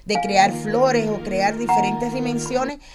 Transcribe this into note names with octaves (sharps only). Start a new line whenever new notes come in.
D#3 A#3 F4 A#4 F5 G#5
F#5 A#5
B5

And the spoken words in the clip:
crear flores o crear diferentes dimensiones,